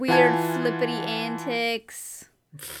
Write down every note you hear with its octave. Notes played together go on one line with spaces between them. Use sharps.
E3 F4 F#5 G#5 A5 G#6